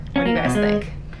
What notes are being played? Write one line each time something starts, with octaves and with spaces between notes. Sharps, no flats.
C#4
A#3
E3
B2
G#3